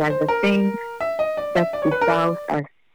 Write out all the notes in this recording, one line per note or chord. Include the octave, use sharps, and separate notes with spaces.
C5
A#4
E5
D#5
D5
E5
D5
C#5
B4
A#4
D5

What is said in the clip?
are the things that defiles us